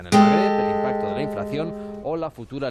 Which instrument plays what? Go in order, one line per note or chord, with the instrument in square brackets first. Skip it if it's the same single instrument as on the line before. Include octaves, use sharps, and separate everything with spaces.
[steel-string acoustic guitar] G#3 G4 A4